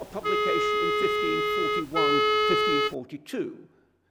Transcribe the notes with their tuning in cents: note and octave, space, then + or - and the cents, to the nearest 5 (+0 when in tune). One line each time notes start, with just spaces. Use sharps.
G#4 +20
G#4 +45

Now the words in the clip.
a publication in 1541 1542.